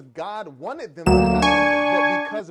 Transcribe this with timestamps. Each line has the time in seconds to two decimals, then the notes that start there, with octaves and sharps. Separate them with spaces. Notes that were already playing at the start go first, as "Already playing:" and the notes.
1.06 D2 F#3 A#3 E7
1.42 D4 G#5 C#6 G#6